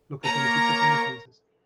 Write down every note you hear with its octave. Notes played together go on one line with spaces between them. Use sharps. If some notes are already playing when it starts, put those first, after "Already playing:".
A#3 A#4 C#5 A#5